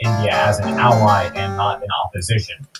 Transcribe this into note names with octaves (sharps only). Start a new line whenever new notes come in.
D4 E4 F4
G#2 F#3 C#4 D#4
C2 F#2 A2 C3
A#1 A2 F5 C6
C#4 C#5 A#5 B5
G3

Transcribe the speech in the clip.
India as an ally and not an opposition.